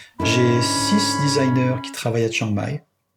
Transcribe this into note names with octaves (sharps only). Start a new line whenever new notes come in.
G#2 D3 C#4 E4 B5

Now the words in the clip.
j'ai six designers qui travaillent à Chiang Mai,